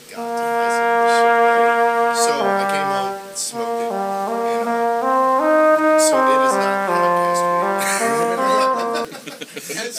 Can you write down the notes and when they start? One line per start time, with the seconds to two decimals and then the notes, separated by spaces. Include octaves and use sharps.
0.18 A#3
2.41 G3
3.53 A#3
3.90 G3
4.27 A#3
4.65 A#3
5.02 C4
5.40 D#4
5.77 D#4
6.13 C4
6.51 G3
6.88 F3
7.62 G3
8.00 A#3
8.37 C4
8.74 A#3